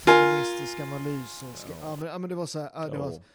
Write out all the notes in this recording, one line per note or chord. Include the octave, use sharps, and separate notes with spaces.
F4 A#4 G#5